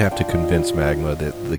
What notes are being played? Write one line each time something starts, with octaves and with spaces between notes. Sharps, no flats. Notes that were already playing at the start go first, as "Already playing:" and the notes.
Already playing: F5
D4 F4 G5
D#5
G3 D#5
F5
D#5
D4 F4
F3